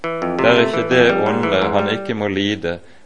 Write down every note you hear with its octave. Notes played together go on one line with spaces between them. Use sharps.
E3
F2
C3
A3
E3
F2
G3
G#2
E3
G#2
G3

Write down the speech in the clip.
Det er ikke det onde han ikke må lide